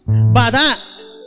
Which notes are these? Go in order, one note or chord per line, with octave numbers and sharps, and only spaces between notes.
A2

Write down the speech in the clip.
Bará,